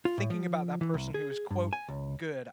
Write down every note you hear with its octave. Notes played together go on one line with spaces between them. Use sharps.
F4
A2
F3
E3
C2
G#4
G2
G#5
C#2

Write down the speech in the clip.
thinking about that person who is, quote, good,